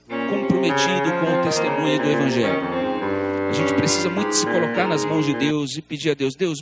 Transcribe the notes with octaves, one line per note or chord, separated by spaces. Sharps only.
A#2 C#4
C3
C3
C#3
C#3
F3
F3 C4
D#3
A#3
C#3
C3 C4
A#2
A#2
C3
D#3 C#4
F2
C4
G#2
G2
C#4
F4
G#2 G4
A#2
G#2 A#4
G#4
A#2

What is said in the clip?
comprometido com o testemunho do Evangelho. A gente precisa muito se colocar nas mãos de Deus e pedir a Deus: Deus,